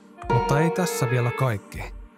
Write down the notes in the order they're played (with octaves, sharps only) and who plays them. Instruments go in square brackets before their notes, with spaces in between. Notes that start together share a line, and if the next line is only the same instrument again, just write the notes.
[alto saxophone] F4
[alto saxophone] F#4 [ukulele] A#4
[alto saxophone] F4
F#4
G#4
A4
G#4
A4